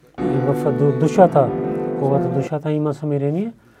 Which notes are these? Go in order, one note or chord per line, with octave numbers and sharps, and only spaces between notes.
B2 D3 F4
A3
C3 E3
D3 F3
G3 B3
A3 C4
F3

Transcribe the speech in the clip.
и в душата, когато душата има самирение,